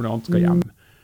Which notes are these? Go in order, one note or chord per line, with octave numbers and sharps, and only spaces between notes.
F3